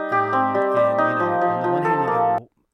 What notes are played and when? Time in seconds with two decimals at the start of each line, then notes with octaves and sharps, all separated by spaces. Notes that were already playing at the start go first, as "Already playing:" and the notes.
Already playing: G3 D#4
0.12 G4
0.33 C4
0.55 G3
0.77 G3
0.98 D#4
1.20 F3
1.41 F3
1.64 F3
1.85 A4
2.08 A#3